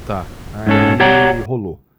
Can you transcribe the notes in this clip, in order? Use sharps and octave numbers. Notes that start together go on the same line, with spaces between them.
G#2 C#4 A4
G4 C#5 D5 F#5 A#5